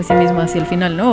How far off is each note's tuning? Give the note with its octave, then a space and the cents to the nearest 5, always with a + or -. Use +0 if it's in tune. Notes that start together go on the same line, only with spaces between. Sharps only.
F4 +25 B4 -35 F5 +0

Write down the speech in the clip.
a sí mismo hacia el final, ¿no?